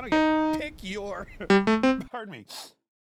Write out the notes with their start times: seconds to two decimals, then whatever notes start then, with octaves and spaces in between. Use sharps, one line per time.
0.12 D#4
1.50 G3
1.67 A3
1.83 C4